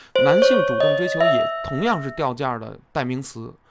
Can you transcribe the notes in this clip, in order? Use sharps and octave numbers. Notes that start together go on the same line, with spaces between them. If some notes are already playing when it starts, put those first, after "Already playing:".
C5
C#5
D#5
E5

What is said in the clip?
男性主动追求也同样是掉价的代名词，